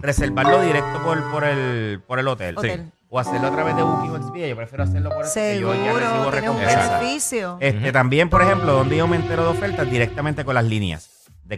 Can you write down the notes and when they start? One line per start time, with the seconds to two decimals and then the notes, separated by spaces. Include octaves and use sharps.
0.17 G2 C3
0.44 D4 G#4 A4 F5 B5 C#6 A#6
3.26 F#2 F3 D4 F#4
3.67 A#2 C#3 G4
4.78 F#2
5.11 D#5
5.64 C3 D#4 E4
6.31 A4
6.64 B3 F4 G4 F5
8.32 A1 G2 F4 F#4 C5 D6